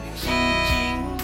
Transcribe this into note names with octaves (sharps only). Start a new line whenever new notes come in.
E4 D#5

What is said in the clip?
心情